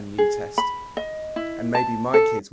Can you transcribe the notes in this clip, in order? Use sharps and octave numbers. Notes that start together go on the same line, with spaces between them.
G#4
B5
D#5
E4
A5
A4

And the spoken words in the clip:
new test. And maybe my kids